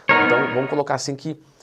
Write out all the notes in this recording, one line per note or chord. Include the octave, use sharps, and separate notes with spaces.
B3 D#4 A#4 C#5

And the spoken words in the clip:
Então vamos colocar assim que,